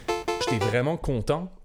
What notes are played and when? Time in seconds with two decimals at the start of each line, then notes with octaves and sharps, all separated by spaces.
0.08 F4 A4
0.27 F4 A4
0.41 B4
0.47 F4 A4
0.61 G4 B4